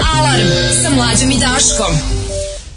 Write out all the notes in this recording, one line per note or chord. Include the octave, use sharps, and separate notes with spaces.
C3
F4
B2
B2
B2
B3
B3
A3
D5
C4
G4
D5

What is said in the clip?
Alarm sa mlađom i Daškom.